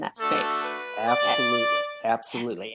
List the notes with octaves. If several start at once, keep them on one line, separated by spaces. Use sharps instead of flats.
A3 D4 F#4 A4
B4
D5